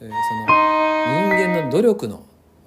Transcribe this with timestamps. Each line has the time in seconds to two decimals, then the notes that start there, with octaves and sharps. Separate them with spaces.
0.12 A#5
0.48 D#4 C6 D#7
1.31 B6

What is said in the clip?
その人間の努力の